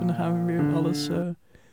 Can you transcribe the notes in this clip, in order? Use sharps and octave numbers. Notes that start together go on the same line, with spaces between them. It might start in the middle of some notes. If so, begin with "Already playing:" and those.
Already playing: A#2
D3